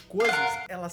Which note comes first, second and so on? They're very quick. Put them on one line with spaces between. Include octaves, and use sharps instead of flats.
F5 F4 F#5 A#4